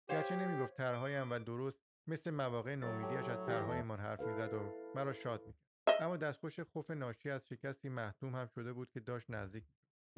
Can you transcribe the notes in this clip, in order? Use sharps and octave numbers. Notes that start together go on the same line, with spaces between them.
G4 C5 C#5 F5
D6
A2 F#3 A6
G4 A4
E3 G4 A#6
E2 A3 A4
E4 A4 B4 F5
D#5 E5